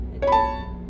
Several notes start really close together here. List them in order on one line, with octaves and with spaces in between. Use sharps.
C#5 B5 A5